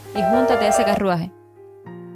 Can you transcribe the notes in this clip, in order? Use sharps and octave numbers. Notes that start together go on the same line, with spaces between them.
E5 G5
A#4 D5
D5 F5
E5 G5
D5 F5